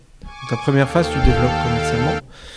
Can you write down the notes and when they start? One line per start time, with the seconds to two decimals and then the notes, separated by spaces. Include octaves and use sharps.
0.22 G#5 C#6 D6
0.74 D#2 A4 F5 G5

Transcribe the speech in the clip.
Donc, ta première phase tu développes commercialement.